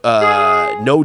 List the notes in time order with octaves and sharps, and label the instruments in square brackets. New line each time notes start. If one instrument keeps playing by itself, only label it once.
[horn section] G#4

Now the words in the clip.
uh, no